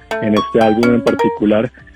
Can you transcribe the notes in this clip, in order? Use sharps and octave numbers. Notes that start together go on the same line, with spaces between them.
A3
C#6
G5
C#4
C#4
A#4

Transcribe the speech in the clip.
en este álbum en particular,